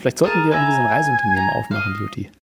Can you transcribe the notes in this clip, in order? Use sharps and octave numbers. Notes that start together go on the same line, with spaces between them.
G#4 A#4 A5
B4 E5 G#5 A#5
A#5
D#5 F5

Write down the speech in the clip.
Vielleicht sollten wir irgendwie so ein Reiseunternehmen aufmachen, Beauty.